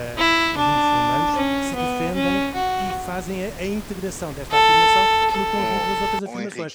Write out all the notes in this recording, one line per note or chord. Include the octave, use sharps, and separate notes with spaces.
E4
D4
C#4
B3
C#4
F#4
A4
A4